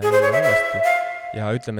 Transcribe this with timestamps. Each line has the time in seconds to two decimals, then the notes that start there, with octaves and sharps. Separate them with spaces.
0.02 G#4
0.12 C5
0.22 C#5
0.32 E5
0.43 E5
0.84 F5